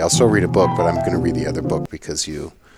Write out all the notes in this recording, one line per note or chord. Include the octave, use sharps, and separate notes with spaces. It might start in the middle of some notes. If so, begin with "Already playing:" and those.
Already playing: G5
F1 E2 B2
E2 B2 B3 G5 B5
B5
F5 A5
E5 G5
C2 B2 G3 B3 D4
D3 F3 B3